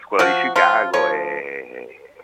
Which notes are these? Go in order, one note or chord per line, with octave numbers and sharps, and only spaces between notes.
F3 F#4
F3 F4
F3 C#5